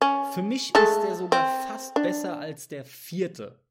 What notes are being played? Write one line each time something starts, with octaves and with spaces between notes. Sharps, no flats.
C#4
G#3 A3 A4
C4
D4